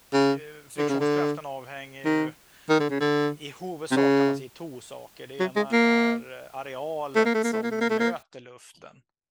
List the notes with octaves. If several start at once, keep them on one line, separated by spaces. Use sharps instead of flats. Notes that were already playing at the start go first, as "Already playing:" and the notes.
C#3
D3
C#3
D3
D#3
D#3
D3
C#3
D3
C3
C#3
F#3
G#3
A#3
A3
A#3
A3
A#3
A3
A#3
A3
A#3
A3
A#3